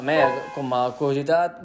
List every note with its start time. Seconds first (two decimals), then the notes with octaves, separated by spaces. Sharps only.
0.16 C5
0.20 G#5
0.23 B4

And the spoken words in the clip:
més. Com a curiositat,